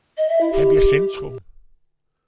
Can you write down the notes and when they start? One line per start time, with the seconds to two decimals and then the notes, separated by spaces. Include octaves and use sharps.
0.17 D#5
0.29 E5
0.41 E4
0.52 G4